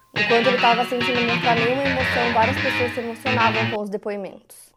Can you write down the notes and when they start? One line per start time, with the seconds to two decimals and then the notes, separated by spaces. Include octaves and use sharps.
0.17 G#3
0.31 G3
0.45 G3
0.59 F#3
1.01 F#3
1.16 F#3
1.29 F3
1.44 E3
1.57 C3
1.86 F2
2.00 F#2
2.12 F2
2.23 F#2
2.42 G2
2.57 G#2
3.27 A2
3.41 A2
3.55 A#2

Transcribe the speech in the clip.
Enquanto ele estava assim, sem demonstrar nenhuma emoção, várias pessoas se emocionavam com os depoimentos.